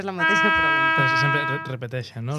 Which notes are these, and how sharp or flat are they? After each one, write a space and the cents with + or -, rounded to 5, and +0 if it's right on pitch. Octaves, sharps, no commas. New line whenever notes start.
E4 -35